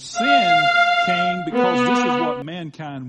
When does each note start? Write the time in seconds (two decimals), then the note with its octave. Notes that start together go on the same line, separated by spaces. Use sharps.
0.17 F5
1.52 B3